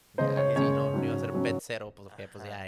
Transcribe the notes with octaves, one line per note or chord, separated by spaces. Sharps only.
C#3 G#3 C#4 C5 D#5
C#5
C#3 G#3 C#4 C#5
G#2 F#3 C#4
G#2 F#3 C#4